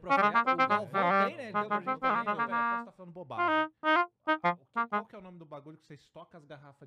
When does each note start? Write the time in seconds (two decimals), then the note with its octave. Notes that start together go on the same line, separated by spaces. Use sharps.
0.11 C#4
0.17 G3
0.22 G#3
0.34 A#3
0.47 C4
0.59 C4
0.70 G#3
0.94 G3
1.03 F3
1.10 G3
1.55 G#3
1.71 G#3
1.87 C4
2.03 C4
2.10 G#3
2.15 A#3
2.27 G#3
2.39 A#3
2.51 A#3
3.38 F4
3.48 D#4
3.85 D#4
3.96 F4
4.28 D#4
4.44 F3
4.77 A#3
4.92 G#3